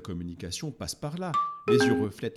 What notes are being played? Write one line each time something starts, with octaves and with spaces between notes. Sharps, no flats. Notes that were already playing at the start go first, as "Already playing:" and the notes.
D6
G#4
C4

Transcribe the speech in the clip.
communication passe par là. Les yeux reflètent